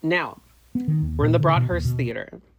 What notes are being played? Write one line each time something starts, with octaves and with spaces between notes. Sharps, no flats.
B3
D#3
D#2
A#2
D3
B2
D#2
B2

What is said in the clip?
Now, we're in the Broadhurst Theater,